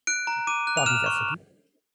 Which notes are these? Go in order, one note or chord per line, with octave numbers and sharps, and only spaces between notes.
F#6 D7
A#5
D6 D#7
F#6
F7
F6 E7
C#6